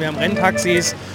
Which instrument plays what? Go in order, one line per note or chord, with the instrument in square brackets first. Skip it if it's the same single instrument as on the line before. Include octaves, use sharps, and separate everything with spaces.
[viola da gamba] A2 A3 [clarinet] E5
[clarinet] D5
D5
D5
B4